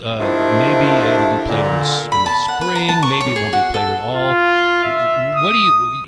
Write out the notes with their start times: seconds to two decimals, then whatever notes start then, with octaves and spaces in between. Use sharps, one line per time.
0.20 C3 D#3 F3 A3 D4 E4
1.49 A#2 D3
2.12 B5
2.26 A5
2.48 F#5
2.61 B4
2.75 A#5
2.89 A5
3.03 C#6
3.21 C#5
3.36 G#4
3.53 F#4
3.74 A4
4.15 F4
4.84 E5
5.35 D#6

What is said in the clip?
Uh, maybe it'll be played in the in the spring. Maybe it won't be played at all what do you